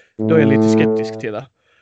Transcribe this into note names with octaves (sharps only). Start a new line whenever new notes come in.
A2